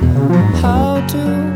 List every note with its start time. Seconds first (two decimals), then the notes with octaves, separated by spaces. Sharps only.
0.01 E2
0.15 C#3
0.30 F3
0.41 G#2
0.53 E2
0.75 D#2